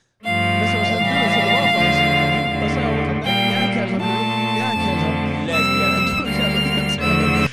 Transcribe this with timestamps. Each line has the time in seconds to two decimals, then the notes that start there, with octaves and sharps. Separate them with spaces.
0.25 G2 F3 A3 F5
1.00 A2 E3 G3
1.76 E2 D3 F3 A3
2.50 E2 D3 A3
3.25 A#2 G3 A#3 G5
4.00 A#2 A3 A5
4.76 F2 D3 F3 A3
5.51 F2 C3 G3 A#3 E6
6.26 D2 D3 G3 A#3 F6
7.01 E2 D3 F3 A3 E6